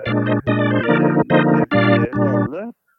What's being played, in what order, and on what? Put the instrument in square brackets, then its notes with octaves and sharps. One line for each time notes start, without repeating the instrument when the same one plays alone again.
[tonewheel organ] A#2 G#3 D4 D5 F5
C5 D#5
A#2 G#3 D4 D#5
D5
C5
A#4 D5
D3 F3 A#3 D#4
D3 F3 A#3 D#4 C5 D#5
A#2 G3 D4 D5 F5
A#2 G3 D4